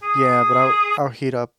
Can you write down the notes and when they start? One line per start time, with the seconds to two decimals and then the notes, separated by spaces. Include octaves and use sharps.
0.03 G#4